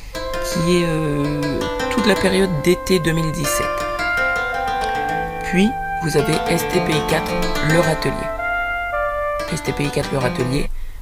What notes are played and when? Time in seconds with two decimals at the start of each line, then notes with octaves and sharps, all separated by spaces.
0.15 E4 C5
0.33 F4
0.52 E4
1.24 E4 B4
1.43 E4
1.61 D4
1.79 C4
1.98 D4
2.16 E4
2.35 C5
3.44 F4 D5
3.62 F4
3.80 F4
3.99 E4 F5
4.17 C4
4.36 B3
4.54 C4 G5
4.67 B3
4.81 A3
4.95 D3
5.09 E3
6.18 A3 F5
6.33 B3
6.46 D3
6.60 D3
6.73 F3 E5
6.92 A3
7.10 G3
7.28 F3
7.42 E4
7.55 D4
7.70 C4
7.83 C4
8.38 F5
8.93 D5
9.39 E4
9.48 D4
9.66 B3
9.84 B3
10.03 G3
10.21 F3
10.39 E3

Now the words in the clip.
qui est euh, toute la période d'été 2017. Puis vous avez STPI 4 leur atelier. STPI 4 leur atelier